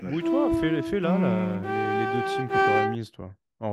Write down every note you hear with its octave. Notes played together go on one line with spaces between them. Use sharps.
E4
F#3
G4
G4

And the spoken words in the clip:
Mouille-toi, fais, fais là, là, les, les deux teams que tu aurais mises, toi, en